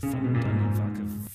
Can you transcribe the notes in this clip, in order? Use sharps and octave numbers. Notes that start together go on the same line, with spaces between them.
C#3
C3
B2
A#2
G#2